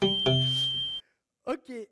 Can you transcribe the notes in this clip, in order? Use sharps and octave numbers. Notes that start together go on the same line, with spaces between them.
G3 G7
C3